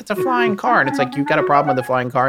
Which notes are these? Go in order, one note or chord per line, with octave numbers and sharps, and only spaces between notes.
F#4
E4
F#4
D4
E4
D4
C#4
B3
C#4
D4
F#4
E5
F#5
G#5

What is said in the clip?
It's a flying car, and it's like you got a problem with the flying car